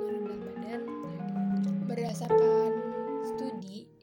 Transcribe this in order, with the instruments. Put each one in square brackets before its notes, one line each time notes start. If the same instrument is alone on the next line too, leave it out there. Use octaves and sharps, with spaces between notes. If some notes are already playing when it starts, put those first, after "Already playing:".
Already playing: [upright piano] G#4 [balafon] A#4
[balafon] A#3
G4
A#4
A#3
A#4
D4
E3
G3
G3
G3
E3
E3
E3
E3
[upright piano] A4 [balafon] B4
[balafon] A#3
A#3
B4
B4
C#4
A#3
A#3